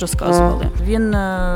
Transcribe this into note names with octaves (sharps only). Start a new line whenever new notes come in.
F3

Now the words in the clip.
розказували. Він